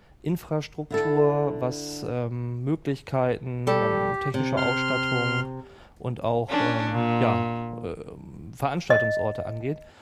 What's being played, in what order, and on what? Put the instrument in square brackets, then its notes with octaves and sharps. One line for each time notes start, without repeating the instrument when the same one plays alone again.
[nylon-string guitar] D3 E4 A4
[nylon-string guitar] G3 A4 [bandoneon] G4
[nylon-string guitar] C3
[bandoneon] C6 F6
[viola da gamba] C#4 D4
A#2
[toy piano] D#5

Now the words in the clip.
Infrastruktur, was ähm, Möglichkeiten, ähm, technische Ausstattung und auch ähm, ja, äh, Veranstaltungsorte angeht